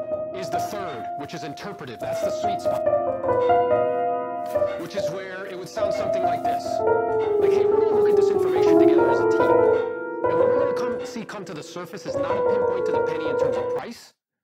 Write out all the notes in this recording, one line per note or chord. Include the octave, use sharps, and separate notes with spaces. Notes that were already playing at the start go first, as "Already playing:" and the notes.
Already playing: D#5
D#5
E5
F5
E5
D#5
F5
D#5
D5
C5
C5
B4
F5
D#5
D5
D5
E5
D#5
D#5
E5
F5
F5
E5
A4
A#4
A4
G#4
G4
G#4
A4
G#4
G4
F#4
G#4
E4
F4
A#4
A#4
A4
B4
A#4
A4
A#4
B4
C5
C#5
C5
C#5
B4
A#4
A#4
A4
A#4
B4
C5
B4